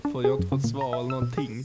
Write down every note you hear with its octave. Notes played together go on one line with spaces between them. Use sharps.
D4
G#4
F#2
C#3
A#2
A#5
E5
E6
B2
G#4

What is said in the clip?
få, jag har inte fått svar eller någonting.